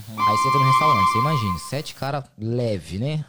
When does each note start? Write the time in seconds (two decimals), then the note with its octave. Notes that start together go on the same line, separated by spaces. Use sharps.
0.18 C6 D6